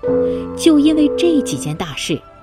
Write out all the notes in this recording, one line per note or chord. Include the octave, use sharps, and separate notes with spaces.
F2 B4